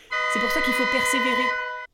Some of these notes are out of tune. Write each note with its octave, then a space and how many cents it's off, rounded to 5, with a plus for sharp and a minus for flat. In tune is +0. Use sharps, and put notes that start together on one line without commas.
B4 +10 D#5 +0 C6 -45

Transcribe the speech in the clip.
c'est pour ça qu'il faut persévérer.